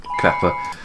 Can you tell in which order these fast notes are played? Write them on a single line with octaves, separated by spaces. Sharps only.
B5 G#5 C7 C#7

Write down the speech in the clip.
crapper.